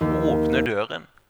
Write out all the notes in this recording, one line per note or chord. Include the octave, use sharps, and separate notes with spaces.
D#2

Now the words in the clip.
og åpner døren,